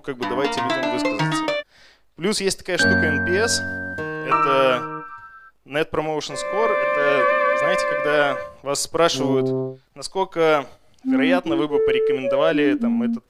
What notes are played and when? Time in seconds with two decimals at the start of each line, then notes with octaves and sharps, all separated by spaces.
0.22 G2
0.44 A#3
0.57 A#2
0.70 E4
0.83 D4
1.05 C5
1.19 D#3
1.31 D#4
1.48 D5
2.79 F#2 A#3 C#4 G6
3.98 D#3
4.31 A#5 D6 E6
6.33 C5 D5
9.14 C3
11.04 C4
11.45 E4
11.70 A4
12.22 C#5
12.52 D4
12.80 A#3